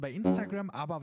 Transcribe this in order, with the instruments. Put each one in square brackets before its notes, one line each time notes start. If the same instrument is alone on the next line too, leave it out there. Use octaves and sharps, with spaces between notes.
[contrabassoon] F#2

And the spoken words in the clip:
bei Instagram, aber